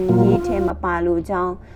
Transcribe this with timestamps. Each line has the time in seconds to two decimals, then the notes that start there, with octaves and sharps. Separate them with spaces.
0.09 A#2 F#3 A#3 F4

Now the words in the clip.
ရေးထဲမပါလို့ကြောင်း